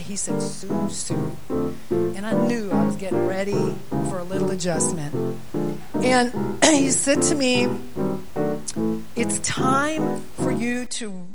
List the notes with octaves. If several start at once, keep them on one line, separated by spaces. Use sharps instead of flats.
D3 G3 A#3
G2 E3 G#3 B3 E4
E2 C3 D#3 G#3
F2 D3 F3 A3 C4
A#2 F3 A3
D#3 G3 B3 D4 F4
G#2 D#3 G#3 C#4
A#2 F3 A#3 D4 G4
C2 C3 D#3 F#3 A3
D#2 C#3 E3 G#3
F#2 D3 F#3
F#2 D#3 G#3 B3
C3 F3 A3
D3 F3 G#3
G2 D3 F#3 A#3 D#4
C2 B2 G#3
F#2 D3 F3
F2 D3 F3 A3 C4
C2 B2 G#3 B3
F#2 D#3 G3 C4
D#3 F#3 A3 D4 F#4
A2 E3 A3
G#2 E3 G#3
D#2 C#3 F3 G#3
D#3 G#3 B3 D4 F#4
E2 C#3 F#3 B3 D#4